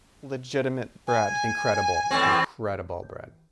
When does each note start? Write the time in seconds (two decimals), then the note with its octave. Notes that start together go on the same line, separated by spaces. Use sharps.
1.07 G#5
2.11 E2 A2 C4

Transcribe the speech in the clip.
legitimate bread. Incredible, incredible bread.